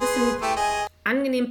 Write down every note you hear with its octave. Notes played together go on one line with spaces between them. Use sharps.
G#4 B4 C6
A3 E4 G4 G5
G#4 D#5 G#5